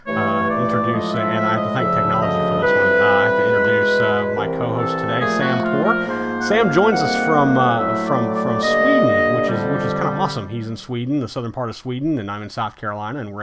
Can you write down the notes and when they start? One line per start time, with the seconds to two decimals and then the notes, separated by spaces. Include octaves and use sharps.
0.06 G2 E3 A3 C#5
0.49 D5
0.92 A2 F3 G#3 D#5
1.13 E5
1.35 E5
1.56 D#5
1.78 D2 C#3 F3 E5
2.20 D#5
2.63 F2 C3 E3 G3 B4
3.49 E2 B2 G#3
4.34 C2 C3 E3 A#4
4.77 A4
5.20 A#2 F3 A3 G#4
5.42 F#4
5.63 F4
5.85 A#4
6.06 G#2 F3 A#3 C5
6.40 F#5
6.49 F5
6.91 F2 C3 D#3 G3 A#3 F#5
7.34 F#5
7.77 A2 F#3 A3 E5
8.06 D5
8.34 D5
8.62 G2 D3 G3 A#3 D#5
9.48 F2 D3 G3